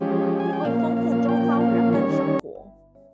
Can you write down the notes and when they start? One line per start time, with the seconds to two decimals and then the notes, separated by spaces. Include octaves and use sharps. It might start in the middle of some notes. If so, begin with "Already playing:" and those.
Already playing: F3 G#3 C#4 G4
0.40 G#5
0.53 G5
0.65 A#2 F3 A#3 C#4 F5
0.80 F5
0.97 F5
1.12 F5
1.29 G5
1.61 F5
1.93 D#3 G3 C#4 C#5